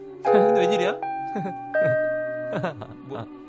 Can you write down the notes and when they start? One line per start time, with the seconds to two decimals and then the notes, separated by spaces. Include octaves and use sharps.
0.25 G#4 B4 F5 G5 G#5
1.03 G5
1.74 D#5 G6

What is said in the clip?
근데 웬일이야? 뭐,